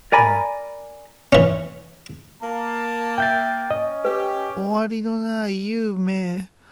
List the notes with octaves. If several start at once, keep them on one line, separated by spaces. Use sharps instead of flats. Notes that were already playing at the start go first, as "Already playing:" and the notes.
A#4 D5 G#5 A#5 B5
E3 C#4
A#3 A5
E5 G5 G6 A6
C#4 D#5
G4 B4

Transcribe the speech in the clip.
うん。終わりのない夢、